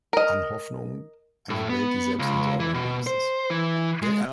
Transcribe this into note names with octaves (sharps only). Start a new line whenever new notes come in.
A#4 D#5
A2
B3
C#2
E3
B2
C5
E3
G#3